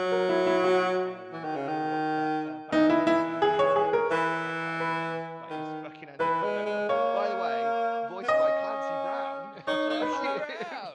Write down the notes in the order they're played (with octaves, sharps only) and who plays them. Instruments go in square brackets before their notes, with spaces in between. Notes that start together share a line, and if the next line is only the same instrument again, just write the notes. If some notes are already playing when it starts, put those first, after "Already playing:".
Already playing: [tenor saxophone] F#3
[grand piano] A#4
E4
E4
F#4
[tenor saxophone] E3
D#3
C#3
D#3
[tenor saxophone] E3 [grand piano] D#4
[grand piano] E4
E4
G#4
C#5
G#4
A#4
[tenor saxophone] E3 [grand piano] B4
[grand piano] B4
[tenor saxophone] D#3
[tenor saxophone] E3 [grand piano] B4
[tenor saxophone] G#3
G#3
[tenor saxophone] A#3 [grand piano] C#5
[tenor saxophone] B3
[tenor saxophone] C#4 [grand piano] D#5
[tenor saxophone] D#4 [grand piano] C#5
[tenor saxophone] D#4
[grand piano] B4
[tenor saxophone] C#4
C#4